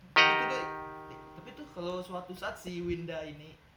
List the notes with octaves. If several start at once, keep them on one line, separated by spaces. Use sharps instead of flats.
D#3 G4 D#5 F#5 A#5